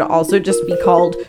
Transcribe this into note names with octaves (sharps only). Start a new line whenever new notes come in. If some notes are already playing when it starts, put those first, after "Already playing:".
Already playing: D#4
F4
A#4
C5
A#4
F4